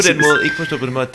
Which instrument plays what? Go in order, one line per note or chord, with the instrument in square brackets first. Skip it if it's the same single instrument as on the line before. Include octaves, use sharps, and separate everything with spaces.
[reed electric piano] G#6
A6
F6
G6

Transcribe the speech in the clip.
den måde, ikke forstå på den måde, at